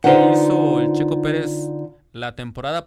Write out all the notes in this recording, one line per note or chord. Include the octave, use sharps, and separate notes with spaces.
D3 D#4 F4 B4 C5 F#5